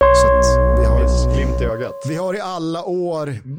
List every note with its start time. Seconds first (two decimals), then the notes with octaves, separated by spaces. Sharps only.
0.01 B1 C#5 C6